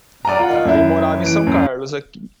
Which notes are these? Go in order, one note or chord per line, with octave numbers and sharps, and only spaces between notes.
D5 A#5
F4 F#5
F#2 E4
E3 D7
F#2